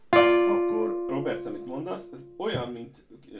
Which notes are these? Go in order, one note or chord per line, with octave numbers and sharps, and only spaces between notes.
F4 D5